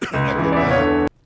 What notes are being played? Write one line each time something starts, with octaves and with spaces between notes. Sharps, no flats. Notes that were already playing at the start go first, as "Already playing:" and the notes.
C#2
C#3 E3
D5
E2 E5
C#5
D3